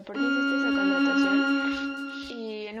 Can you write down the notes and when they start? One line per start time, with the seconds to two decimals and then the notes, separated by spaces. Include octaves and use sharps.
0.16 C#4 F6